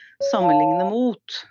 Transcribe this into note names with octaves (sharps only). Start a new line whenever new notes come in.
C#5
F5 A5
C#5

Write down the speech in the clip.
sammenligne mot.